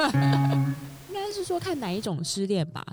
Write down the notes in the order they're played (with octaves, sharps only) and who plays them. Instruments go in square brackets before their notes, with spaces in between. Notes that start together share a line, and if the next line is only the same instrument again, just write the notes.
[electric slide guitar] C#3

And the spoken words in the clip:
应该是说看哪一种失恋吧。